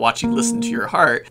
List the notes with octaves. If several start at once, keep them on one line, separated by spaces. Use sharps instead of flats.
A#3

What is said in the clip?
watching Listen to Your Heart.